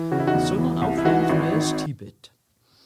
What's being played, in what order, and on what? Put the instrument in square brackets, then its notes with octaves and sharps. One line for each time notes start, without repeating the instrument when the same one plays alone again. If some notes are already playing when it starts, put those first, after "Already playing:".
Already playing: [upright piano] E3
C#3 F#4
E4
D#4 F#4
E1
E3
C2
E4
E3 D#4 F#4
G#1
D#3